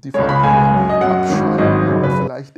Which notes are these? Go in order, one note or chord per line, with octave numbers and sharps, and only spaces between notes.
C#2 C#3 G#3 C#5
B5
C#2 C#3 G#3 G#5
F#2 F#3
D#5
F#2 F#3 F#5
G#1 G#2 D#3 F#3
G#1 G#2 D#3 F#3 D#5
F#1 F#2 C#3 F#3
B4